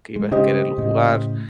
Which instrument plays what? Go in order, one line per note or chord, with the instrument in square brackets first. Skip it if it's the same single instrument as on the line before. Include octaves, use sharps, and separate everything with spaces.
[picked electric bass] G#3
[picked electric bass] C#3 G#3 [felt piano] G4 C5 D#5
[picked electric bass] A2 C#3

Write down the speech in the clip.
Que iba a quererlo jugar,